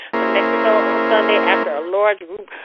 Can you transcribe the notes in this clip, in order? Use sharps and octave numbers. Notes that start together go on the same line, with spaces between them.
A#3 C#4 E4 G#4 A#4 C5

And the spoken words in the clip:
from Mexico on Sunday after a large group